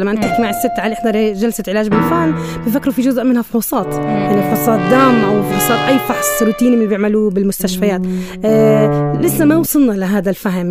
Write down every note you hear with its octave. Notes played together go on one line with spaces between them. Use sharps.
F5
E2 E3 B3 A#4 E6
B2 D3 F#4
G4
G#4
D5
F#3
D3
C#2